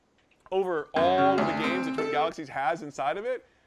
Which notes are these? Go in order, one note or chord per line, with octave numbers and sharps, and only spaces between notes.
F#2
C#3
D2
C4
A4